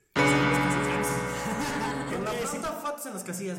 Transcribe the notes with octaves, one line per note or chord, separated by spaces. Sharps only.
B1 C#3 D4 B4 C#7